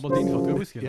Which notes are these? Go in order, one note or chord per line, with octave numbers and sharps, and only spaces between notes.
F#2 C#3 F3 C5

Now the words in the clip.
polnud infot ka kuskil.